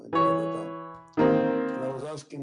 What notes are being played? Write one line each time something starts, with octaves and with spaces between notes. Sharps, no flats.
E3 C#5
D#3 A#3 C4